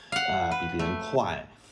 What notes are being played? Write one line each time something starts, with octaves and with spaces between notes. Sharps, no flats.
F5 F#5
B4
A3